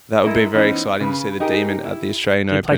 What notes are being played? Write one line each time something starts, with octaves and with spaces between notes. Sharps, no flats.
G#3 E4 A4 A#4
E3 B3 C#4 D#4 C5
C#3 B4
D#4 G4 G#4 A#4
E4